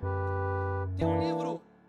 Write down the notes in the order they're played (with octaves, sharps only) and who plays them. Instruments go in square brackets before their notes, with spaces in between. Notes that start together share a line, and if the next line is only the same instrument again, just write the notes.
[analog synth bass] F#2 [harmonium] G4 B4
[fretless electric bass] E3 [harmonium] A#3 D4